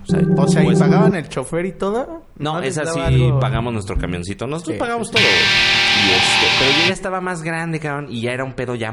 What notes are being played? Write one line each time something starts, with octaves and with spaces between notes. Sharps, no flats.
D#3 F3 F#3 G4
D2 C3
G2
D#3 C4
A#2 G3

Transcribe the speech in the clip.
O sea, O sea, pues- ¿y pagaban el chofer y todo? No, les esa sí daba algo? pagamos nuestro camioncito. Nosotros Sí, pagamos sí. todo, güey. Y este, pero yo ya estaba más grande, cabrón, y ya era un pedo ya